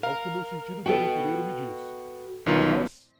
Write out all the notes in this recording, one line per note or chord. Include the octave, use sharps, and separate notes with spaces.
A#4 F5
F#4 A4 B4 G5
B1 D#3 G3 B3 C#4 F4